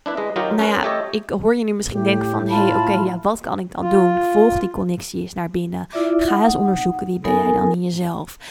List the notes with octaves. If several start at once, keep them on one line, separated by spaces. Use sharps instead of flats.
D4 E4 B4
G#3 B4 D#5
F#3 D#4 F4 G4 A#4
C#4 A#4 B4
A3 G4 A4 C#5 D#5
A2 G4
F4 A5 B5
F4
E4 F4 D5 E5 D6
D#4 F#5
B3 D#4 A4 A#4 G#5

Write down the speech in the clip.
nou ja, ik hoor je nu misschien denken van, hé, hey, oké, ja, wat kan ik dan doen? Volg die connectie eens naar binnen. Ga eens onderzoeken wie ben jij dan in jezelf.